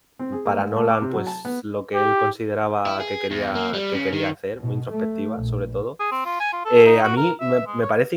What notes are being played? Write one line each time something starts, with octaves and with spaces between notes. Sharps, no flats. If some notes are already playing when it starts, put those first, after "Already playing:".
C4
G#4
A#3
G#2
A3
D6
C3
F#3
A5
B3
G4
E4
G#4
E2
A#3
G3
C#3
D#3
B2
A3
A#1
G#4
C4
F4
G#5
F4
A4
D#4
F#4
A#4
E5
G#3
C#5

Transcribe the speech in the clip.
para Nolan, pues lo que él consideraba que quería, que quería hacer, muy introspectiva sobre todo. Eh, a mí me, me parece